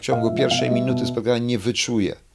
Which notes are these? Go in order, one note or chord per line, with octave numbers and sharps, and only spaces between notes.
A#2 D#5 F5
E5
F3 G#3
E5
B2 F5
E5
D#5
G3 E5
B2